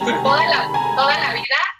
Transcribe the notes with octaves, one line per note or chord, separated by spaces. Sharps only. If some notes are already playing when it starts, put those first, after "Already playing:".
Already playing: C3 D#3 G#3 G#5 A#5
A5 B5
G#5 A#5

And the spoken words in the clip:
toda la, toda la vida